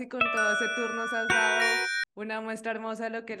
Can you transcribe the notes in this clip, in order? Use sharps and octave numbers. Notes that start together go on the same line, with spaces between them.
D5 E5
F#6
F#4 A#4 B4 F#6 G6
A#6 D7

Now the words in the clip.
Y con todo ese tour nos has dado una muestra hermosa de lo que es